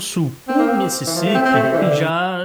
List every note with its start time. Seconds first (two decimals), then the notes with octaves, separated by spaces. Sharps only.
0.48 C4
0.58 A#3
0.70 C4
1.06 E3
1.15 F3
1.25 A3
1.35 C4
1.45 C4
1.54 A3
1.64 C3
1.73 E3
1.78 D3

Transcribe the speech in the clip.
Sul. O Mississippi já